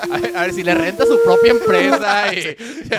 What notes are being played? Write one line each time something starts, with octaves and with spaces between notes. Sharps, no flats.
F4
E4
A#4
A4
C#4